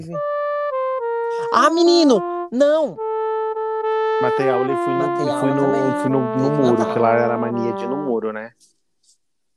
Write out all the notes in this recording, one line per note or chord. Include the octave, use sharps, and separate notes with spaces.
D5
C5
A#4
E4
D4
F4
A4
A4
A4
G4
F4
D4
A3
A3
G3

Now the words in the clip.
tive. Ah, menino! Não! Matei a aula e fui no, e fui no, também. fui no, no que muro, que matar. lá era a mania de ir no muro, né?